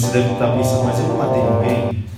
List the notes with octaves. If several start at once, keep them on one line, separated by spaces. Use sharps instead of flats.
G2
G2
D#3
C3
G2
G2
A#2
C3
A#2
G2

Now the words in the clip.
você deve estar pensando, mas eu não matei ninguém,